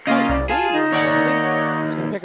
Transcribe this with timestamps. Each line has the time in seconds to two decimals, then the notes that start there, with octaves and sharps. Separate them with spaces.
0.07 C#3 A#3 F4 D#5
0.29 C2 D5
0.50 F4 G#4 A5 E7
0.72 D#4
0.92 D#2 C#5 D5 F#5